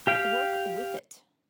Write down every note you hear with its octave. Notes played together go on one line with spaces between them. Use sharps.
G4 F5 G5